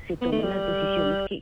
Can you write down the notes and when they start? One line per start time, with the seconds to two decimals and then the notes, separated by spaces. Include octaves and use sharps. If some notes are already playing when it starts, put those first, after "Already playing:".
0.21 B3
0.32 A3
0.42 G3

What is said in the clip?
se tomen las decisiones que,